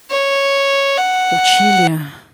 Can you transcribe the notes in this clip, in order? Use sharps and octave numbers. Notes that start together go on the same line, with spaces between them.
C#5
F#5